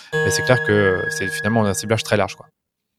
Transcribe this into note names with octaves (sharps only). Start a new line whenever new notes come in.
D#3 G#6